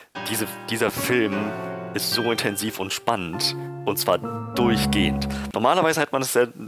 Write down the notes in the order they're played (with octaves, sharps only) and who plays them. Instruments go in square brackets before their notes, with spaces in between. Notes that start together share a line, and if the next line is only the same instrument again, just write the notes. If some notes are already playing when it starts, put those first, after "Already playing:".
[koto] A#2 G3 D#4 G#5
C#4
A2 C3 F3 F#4
G4 G5
[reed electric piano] C#3 F4 A5
A2 A#3 E6
[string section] C#2 [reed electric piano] C#4 C#5 F#5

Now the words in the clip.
Diese, dieser Film ist so intensiv und spannend, und zwar durchgehend. Normalerweise hat man es ja,